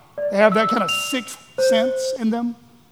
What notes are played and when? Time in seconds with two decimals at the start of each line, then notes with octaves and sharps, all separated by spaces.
0.18 D5
0.52 E6
0.89 F7
1.58 C5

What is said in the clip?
They have that kind of sixth sense in them.